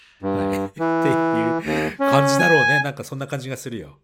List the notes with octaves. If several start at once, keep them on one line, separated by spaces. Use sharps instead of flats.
G2
E3
D#2
C#4
G#5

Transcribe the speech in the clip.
はい。っていう感じだろうね。なんかそんな感じがするよ。